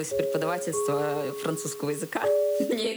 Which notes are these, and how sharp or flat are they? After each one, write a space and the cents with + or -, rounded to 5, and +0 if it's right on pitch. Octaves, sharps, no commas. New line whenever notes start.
G#4 -15 C#5 -15
G#4 +0 C#6 +0
G#4 -5 D5 -15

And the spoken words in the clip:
из преподавательства французского языка. Мне